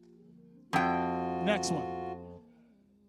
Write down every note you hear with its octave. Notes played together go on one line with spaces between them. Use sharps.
F2 F4 F#4 G5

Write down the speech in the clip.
Next one.